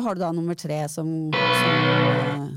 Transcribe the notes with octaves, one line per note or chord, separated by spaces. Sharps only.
B1 B4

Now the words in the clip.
har du da nummer tre som, som, uh,